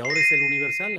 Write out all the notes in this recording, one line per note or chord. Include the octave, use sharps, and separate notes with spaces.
C7
A#6
D#7
A#6